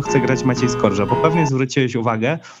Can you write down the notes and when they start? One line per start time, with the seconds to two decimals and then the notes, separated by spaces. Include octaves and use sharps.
0.05 A#2 F3 G#3 A5
0.57 B2 G#3
1.08 C#3 E3 G#3 A#5
1.34 A5